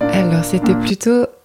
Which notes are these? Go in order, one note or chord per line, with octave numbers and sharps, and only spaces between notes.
A#2 A#3 D4 D5
A#2 A#3 D4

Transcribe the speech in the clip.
Alors c'était plutôt